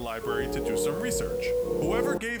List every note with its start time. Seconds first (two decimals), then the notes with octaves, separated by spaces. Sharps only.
0.23 D2 D3 F#3 G#4
0.59 A#4
0.93 A#4
1.28 B4
1.62 D#2 D3 F3 G#3 A#4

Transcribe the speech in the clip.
library to do some research. Whoever gave